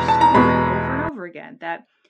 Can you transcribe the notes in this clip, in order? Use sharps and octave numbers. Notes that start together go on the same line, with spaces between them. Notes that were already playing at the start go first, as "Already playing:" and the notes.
Already playing: E2 B2 G#3 A#5 B5
A5
A#5
E2 B2 G#3 B5